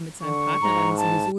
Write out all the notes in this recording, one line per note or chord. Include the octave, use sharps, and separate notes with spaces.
D3 C#6
G#2 A#5
A5